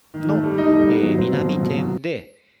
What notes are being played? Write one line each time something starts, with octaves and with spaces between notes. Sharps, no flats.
D#3
A3
G3
D#4
G3
B3
F#3
C4
B2
F#3
B2
F#3